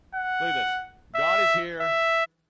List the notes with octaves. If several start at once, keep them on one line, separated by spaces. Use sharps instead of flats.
F#5
E5
E5